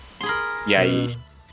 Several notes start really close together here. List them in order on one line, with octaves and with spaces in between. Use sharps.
C6 G#4 B5 A#4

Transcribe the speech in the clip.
E aí, hum.